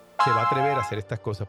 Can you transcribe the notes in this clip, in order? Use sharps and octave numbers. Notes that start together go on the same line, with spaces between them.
F5 G#5 C6 E6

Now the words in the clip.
se va a atrever a hacer estas cosas.